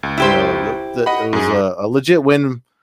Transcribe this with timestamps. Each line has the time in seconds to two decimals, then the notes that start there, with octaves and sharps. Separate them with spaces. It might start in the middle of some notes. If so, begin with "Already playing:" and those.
0.03 C#2
0.18 E4 G4 C5
1.06 D#5 F#5 B5
1.33 F#2 G#4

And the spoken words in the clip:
you know, the, the, it was a, a, legit win